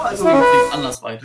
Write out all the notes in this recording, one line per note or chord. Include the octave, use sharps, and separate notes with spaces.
E4
C#4
B4